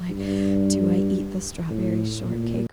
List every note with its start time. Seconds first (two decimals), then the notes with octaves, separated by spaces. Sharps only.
0.10 G2
1.70 A2
2.24 A#2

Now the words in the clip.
like do I eat the strawberry shortcake